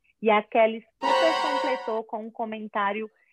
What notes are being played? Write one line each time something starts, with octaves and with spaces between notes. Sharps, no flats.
C5 C#5 F#5 G5 A#5 B5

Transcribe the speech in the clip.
e a Kelly super completou com um comentário